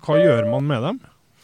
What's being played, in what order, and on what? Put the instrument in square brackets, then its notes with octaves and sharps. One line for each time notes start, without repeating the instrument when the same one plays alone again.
[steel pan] D5